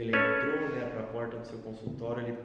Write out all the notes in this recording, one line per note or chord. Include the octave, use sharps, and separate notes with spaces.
C#4 A4 B4 C#5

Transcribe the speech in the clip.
ele entrou né, para a porta do seu consultório, ele